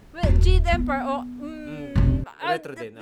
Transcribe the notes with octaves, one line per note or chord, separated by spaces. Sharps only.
D#1 F#2
B3
F1 B1